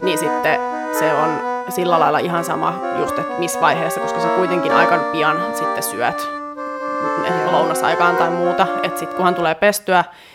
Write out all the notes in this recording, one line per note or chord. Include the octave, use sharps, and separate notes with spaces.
D#4 B4
B3
B3
D#4
A4
B3
B3
B3
C4 C#5
C4
G4
C4
F4 C#5
C5
D4 C#5
B3
B3
G4
A#3
E4
C#4
A#3 D5
D4
D4
A#3
G4
D4
D4
D4
D4 C5
D4
A4
F#4
C4
F#4
A4
F#4
A#4
C4 B4
C5
F4 C#5
D4
F4
F4